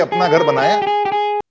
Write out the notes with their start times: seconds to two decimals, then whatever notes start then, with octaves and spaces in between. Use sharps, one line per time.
0.12 G#4
0.24 A4
0.37 A#4
0.58 A4
0.62 G#4
0.82 G4
0.87 G#4
1.05 G4
1.12 G#4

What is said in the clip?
अपना घर बनाया।